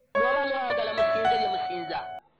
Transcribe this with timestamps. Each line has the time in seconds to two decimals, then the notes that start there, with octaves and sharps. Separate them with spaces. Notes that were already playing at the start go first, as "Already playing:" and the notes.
0.15 C#5
0.70 D5
0.98 E5
1.25 F#5